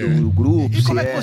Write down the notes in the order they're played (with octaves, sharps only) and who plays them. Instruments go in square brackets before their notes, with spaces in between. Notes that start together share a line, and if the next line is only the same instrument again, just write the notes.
[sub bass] D#3
F#2
G#2
A2
B2
A2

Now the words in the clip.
do, do, grupo. E como é que é...